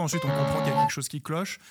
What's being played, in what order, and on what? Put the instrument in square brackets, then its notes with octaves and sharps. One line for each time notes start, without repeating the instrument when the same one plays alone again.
[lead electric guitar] C5
[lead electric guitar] D2 [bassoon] C#4
[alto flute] A5